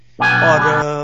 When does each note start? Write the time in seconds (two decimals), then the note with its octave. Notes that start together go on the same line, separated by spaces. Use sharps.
0.19 B1 B2 G3 B3 D4 G#5
0.59 B2 G3 B3 D4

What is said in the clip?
और